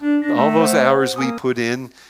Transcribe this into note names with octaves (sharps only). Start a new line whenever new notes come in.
D4
D4 A#6
A3
C5 F#5 G6
A#3 A#4 G#5 D#6